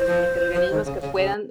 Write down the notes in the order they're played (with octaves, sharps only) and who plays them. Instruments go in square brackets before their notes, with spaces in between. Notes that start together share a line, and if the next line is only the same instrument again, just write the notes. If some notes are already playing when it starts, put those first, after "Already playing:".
Already playing: [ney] C5
[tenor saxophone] F3
F3
D#3
C#3
C#3
C#3